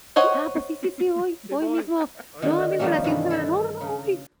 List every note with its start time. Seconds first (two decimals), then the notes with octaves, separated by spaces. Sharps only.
0.16 C5 C#5 D#5 F#5
2.42 D3 D#3
2.79 D#3 F3 G3 A3 A#3 C#4
3.04 G2 C3 D#3 E3
3.30 A4 C5 A5 B5
3.81 C#3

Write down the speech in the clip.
Sí, ah, pues sí, sí, sí, hoy, Sí, hoy voy. mismo. No, amigo, la siguiente semana. No, no, no, hoy.